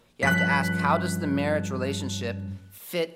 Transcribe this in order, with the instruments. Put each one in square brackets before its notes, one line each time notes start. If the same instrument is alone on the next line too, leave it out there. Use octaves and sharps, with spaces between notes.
[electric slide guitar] G2 F3 C#4 [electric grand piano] F#6 B6